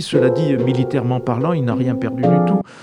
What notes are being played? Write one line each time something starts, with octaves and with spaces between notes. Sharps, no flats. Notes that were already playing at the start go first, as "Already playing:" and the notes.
B3 F4 G#4 A4 B4 C5
B3 F#4 G4 A#4
B4
C4
F3 D4 G#4 A4 D5 F5